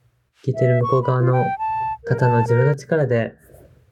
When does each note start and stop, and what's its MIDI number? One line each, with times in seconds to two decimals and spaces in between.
0.55 0.80 76
0.83 1.01 85
1.02 1.15 83
1.19 1.30 65
1.33 1.58 79
1.59 1.93 81
2.04 2.18 70
2.20 2.45 81
2.47 2.71 70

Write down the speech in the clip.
聞いてる向こう側の方の自分の力で